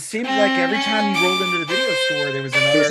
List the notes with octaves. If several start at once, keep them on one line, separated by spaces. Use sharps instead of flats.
C4
C#4
D6
C5
D5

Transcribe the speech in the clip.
seems like every time you rolled into the video store, there was another there was